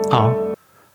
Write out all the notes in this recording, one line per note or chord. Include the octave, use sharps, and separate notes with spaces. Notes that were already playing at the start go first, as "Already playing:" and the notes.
Already playing: F2 D3 G3 A3 A4
A3 A4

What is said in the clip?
Ja.